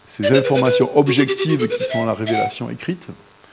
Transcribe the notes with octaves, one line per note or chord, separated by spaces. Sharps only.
D5
C5
B4
B4
B4
F#4
G4
G4
G4
F#4
A4
B4
C5
E5
E5
F#5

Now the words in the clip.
informations objectives qui sont la révélation écrite,